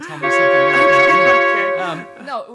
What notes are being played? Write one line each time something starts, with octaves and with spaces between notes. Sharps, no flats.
F4 G4 C#5